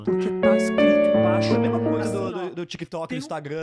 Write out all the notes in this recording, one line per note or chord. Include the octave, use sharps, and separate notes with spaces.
F#3
A3 C#5
D4 D5
A2
A#3
D#4